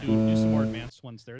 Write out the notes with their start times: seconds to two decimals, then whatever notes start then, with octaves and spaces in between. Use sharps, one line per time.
0.08 A2